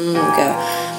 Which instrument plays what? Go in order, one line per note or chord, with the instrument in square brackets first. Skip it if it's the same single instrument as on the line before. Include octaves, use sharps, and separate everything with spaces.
[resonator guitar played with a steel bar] A#2 A#3 G5 [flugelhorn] G4 [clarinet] G#5
[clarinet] E3 [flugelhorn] F4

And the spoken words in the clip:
Donc, euh,